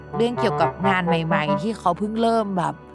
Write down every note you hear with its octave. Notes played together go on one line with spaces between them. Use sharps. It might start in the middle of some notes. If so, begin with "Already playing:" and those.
D3
C3
D3
C3
C3
E3
G3
G3